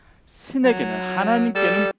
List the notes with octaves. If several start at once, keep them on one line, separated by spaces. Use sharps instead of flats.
F#3
G3 A4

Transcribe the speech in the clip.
신에게는 하나님께는